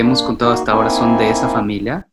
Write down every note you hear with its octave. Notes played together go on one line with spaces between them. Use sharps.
A#3 D4
A#3 D#4 F#4
A#3 C4 D#4 E4 G#5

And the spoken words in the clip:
hemos contado hasta ahora son de esa familia.